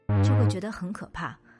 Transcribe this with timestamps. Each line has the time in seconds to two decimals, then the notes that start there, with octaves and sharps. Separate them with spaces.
0.09 G#2
0.17 G2
0.25 G#2